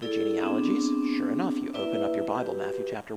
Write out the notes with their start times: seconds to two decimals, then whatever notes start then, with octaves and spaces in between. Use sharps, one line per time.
0.02 E4 G#4 A4 D5
0.41 B3 C4 D4 G#4
1.73 A#3 E4 B4 D5 E5
2.34 F#4 G4 B4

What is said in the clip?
the genealogies. Sure enough, you open up your Bible, Matthew chapter